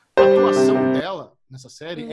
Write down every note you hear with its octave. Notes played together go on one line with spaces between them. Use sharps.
G3 C5
D4
C3
C3